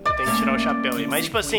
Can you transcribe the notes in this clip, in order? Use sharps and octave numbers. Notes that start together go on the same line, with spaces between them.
D5 D#5
A3 A#3 C#4